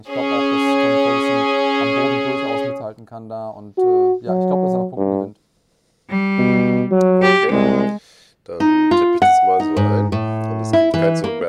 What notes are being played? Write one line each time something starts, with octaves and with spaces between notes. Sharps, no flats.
C#4 G#4
F#4
F#3
G2
G3
B2
F#3
G4
C2 G#3
D#4
F4
F#5
D#4
G#2
A2
E4
E3
A#3